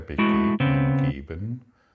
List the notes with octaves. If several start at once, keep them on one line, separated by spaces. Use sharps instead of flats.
G#3 A3 E4 F#4
C#3 B3 C4